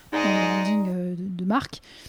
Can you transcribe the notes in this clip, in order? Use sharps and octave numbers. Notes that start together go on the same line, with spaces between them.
G#2 G#3 D#4 D5 D#5 A#5